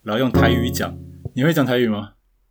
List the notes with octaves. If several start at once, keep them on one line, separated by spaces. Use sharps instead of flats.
F2 C#3 C#5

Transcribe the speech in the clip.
然后用台语讲，你会讲台语吗？